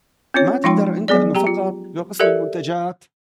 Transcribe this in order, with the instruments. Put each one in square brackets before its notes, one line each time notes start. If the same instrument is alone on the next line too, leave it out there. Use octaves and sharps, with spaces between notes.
[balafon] C4 C#4 F4 C#5
F3 G#3 D#4 F4 G5 C6
F#3 B3 G#4 D5
G4 G5 A#5
F4
G4 A4 A#4 D5 E5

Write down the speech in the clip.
ما تقدر أنت إنه فقط قسم المنتجات